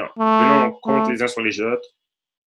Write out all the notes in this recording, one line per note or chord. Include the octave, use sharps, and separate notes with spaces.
A3
A3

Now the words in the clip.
venons, compte les uns sur les autres.